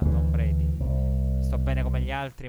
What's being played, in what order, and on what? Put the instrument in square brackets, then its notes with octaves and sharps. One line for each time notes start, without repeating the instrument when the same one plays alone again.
[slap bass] D2 E3
C2